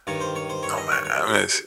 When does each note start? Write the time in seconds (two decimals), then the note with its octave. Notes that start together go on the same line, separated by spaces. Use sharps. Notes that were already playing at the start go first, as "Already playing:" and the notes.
0.07 G2 D#3 C#5
0.20 C5
0.36 C#5
0.50 C5
0.63 C#5
0.77 D#5
0.92 C#5
1.05 C#5